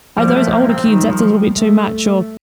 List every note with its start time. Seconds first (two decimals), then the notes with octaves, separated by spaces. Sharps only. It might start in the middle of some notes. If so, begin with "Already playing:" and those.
0.17 F3 G3
0.28 A#3
0.35 A3
0.52 A#3
0.69 C4
0.86 D#3 G3
1.09 F3
1.55 A3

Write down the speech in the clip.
Those older kids, that's a little bit too much. Or